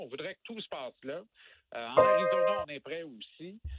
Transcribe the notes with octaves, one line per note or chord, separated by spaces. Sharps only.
C5 D#5 C6